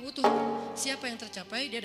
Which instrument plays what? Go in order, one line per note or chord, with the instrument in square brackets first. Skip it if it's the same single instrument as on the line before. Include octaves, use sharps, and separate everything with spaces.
[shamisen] D3 A#3 C#4